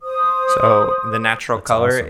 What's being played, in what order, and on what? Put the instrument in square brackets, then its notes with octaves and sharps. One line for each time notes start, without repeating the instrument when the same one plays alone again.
[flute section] C5 D#6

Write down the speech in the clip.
So the natural color awesome.